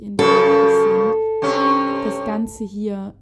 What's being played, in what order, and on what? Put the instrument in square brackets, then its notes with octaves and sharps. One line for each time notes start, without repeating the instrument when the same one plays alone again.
[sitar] F#2 C#3 F3 [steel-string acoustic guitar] A4
[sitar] G2 C3 C#4